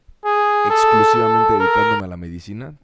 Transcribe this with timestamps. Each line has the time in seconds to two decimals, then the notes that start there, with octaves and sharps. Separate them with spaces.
0.25 G#4
0.70 A4
1.15 A4
1.60 A#4